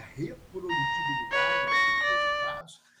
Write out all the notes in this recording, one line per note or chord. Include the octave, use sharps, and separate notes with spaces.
A#5
B4 C#5
C#6 A#6
D5